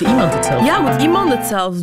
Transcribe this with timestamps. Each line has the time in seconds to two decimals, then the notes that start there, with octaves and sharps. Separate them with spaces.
0.05 C2 C3 F3 B3 G5
0.18 E5
0.32 A4
0.46 G5
0.59 A5
0.73 G5
0.86 B2 A3 F5
1.00 G5
1.13 A5
1.27 G5